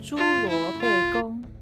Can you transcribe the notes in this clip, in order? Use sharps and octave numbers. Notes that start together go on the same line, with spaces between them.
F4
E4
F4